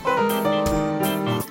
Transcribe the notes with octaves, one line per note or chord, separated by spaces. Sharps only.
B4
G#3 A#4
D#3 D5
D#3
G3
A#2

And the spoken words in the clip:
oh, oh